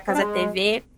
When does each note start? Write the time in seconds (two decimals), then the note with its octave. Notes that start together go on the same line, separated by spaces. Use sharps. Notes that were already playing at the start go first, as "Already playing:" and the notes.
0.08 C4
0.14 D4
0.20 G#3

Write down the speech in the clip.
Casa TV